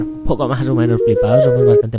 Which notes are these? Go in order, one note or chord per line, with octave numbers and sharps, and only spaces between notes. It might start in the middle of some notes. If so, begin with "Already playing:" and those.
Already playing: D#4
E4
F#4
A#4
B4
D#5
B4
G#4